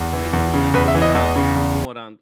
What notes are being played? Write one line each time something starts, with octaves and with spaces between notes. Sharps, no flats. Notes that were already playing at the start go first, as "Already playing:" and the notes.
Already playing: E2
E3
E2
C#3
E2 B4
E5
E3
D#5
E2
C#3
E2